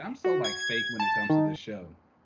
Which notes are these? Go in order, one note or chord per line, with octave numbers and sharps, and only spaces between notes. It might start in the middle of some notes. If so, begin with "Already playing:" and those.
F#4
G#6
A5
D#3